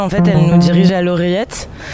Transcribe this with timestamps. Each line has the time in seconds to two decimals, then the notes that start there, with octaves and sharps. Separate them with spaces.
0.18 F3
0.34 D#3
0.52 F3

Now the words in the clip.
En fait, elles nous dirigent à l'oreillette.